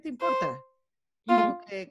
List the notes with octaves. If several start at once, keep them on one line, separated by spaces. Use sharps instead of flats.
C5
F4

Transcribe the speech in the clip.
te importa? Como que,